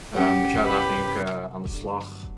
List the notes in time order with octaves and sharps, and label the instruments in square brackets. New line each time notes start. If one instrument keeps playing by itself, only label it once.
[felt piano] F#2 C#4 C#5 [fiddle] G4 [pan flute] F#5
[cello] G4 [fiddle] B4 B5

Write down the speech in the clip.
Ehm, dus ja, daar ging ik aan de slag.